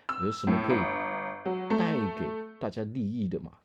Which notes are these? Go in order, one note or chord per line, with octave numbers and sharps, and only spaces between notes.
E6
A2
G1
F#3
A3